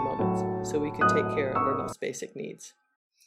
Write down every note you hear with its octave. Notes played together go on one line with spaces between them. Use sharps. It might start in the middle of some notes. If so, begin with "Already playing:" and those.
Already playing: A2 A5 C#6
A2 F#3
A2 F#3 D#6 F#6
C#6 E6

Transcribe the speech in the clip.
moments, so we could take care of our most basic needs.